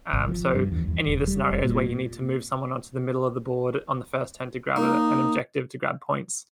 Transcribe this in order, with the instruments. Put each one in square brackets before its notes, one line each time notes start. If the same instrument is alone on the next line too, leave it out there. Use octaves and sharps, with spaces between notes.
[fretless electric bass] G#1
F3
G2
E2
E2
E1
G3
F1
A#2
[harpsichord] A#3 [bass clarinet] D#4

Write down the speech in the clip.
Um, so any of the scenarios where you need to move someone onto the middle of the board on the first turn to grab a, an objective to grab points